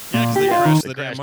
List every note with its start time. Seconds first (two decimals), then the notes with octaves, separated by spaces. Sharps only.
0.14 A#2
0.36 G4
0.51 F4
0.65 D#3